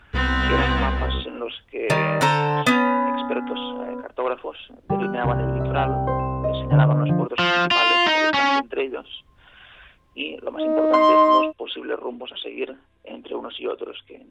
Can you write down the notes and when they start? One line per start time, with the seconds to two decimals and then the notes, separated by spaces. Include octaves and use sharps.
0.14 C2 B3 C4
1.90 D#3 G3
2.21 D3 A4 C5 A#5
2.67 B3 C#4
4.89 G3
5.02 F#6
5.24 C2
5.60 E5
5.77 G5
6.07 C5
6.19 E7
6.44 D#5
6.70 D3
7.09 F3
7.39 F3
7.71 F4
8.07 D#4
8.34 C#4
10.58 D#4
10.93 C6